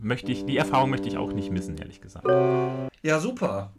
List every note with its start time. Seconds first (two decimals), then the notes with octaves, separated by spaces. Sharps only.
0.23 G2
2.25 C3 F#4 A4 C#5